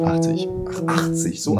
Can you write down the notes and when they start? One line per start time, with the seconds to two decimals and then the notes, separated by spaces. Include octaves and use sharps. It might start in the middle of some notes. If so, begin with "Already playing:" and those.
Already playing: E3
0.35 F#3
0.78 E3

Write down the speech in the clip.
80. Ach, 80, so Mhm.